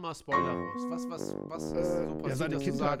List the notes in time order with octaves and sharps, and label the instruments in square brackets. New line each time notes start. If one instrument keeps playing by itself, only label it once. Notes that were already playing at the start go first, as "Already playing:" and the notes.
[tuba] F2 [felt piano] C6 C#6 A#6
[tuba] B3
G1
D#2
C#3